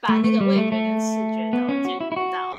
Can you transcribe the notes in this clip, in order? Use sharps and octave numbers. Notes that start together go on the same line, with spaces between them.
A3
A3
G3
A3
A3
B3
C#4
F#4
E4
E4
F#4